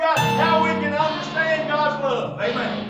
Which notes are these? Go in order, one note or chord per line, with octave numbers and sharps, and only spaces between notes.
G2 A#3 A5
D2 F4
D#2 G#3